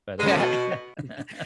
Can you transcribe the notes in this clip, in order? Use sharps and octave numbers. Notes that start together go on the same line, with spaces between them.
G#3
C#3
A2
B2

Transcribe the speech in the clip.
But uh, yeah. yeah.